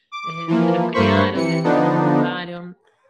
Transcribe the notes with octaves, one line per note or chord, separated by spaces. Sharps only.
D6
E3 F3 A#3
G2 A3 A#3 C5 B5 C#6
C3 E3 C#7
D3 F3 B3 D4 D#4